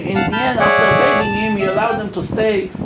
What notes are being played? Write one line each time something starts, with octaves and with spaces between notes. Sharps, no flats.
F5 F#5 A5
A5 B5 F6 G6
G#4 C#5 D5 E5 F#5
A5
E5
G5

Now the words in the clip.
In the end, after begging him, he allowed them to stay